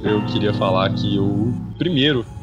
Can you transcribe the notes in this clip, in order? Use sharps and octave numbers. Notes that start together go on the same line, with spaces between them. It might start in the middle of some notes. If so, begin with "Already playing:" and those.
G#2 B2 F3 A4 A5 A#5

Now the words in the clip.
Eu queria falar que o primeiro,